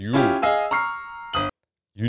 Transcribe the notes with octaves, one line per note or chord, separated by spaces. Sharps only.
C#4 E4 F4 G4
G#4 D#5 F5 G#5 E6
A#5 C#6 F6 C7
G1 D#6 F#7